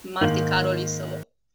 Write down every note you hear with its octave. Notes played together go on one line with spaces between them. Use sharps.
G#2 D#3 A#3 F5 G6 F#7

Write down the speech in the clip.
Martei Caroli să